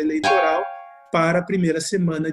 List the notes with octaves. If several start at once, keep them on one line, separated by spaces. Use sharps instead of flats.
C#5 F5 G5 G#5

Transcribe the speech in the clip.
eleitoral para a primeira semana